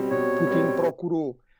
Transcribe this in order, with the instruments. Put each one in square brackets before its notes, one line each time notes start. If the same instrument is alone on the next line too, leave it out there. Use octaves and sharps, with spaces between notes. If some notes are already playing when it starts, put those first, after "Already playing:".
Already playing: [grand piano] B2 G3 C4
[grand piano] B2 [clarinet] C#5
[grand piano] G3 C4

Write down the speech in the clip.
Putin procurou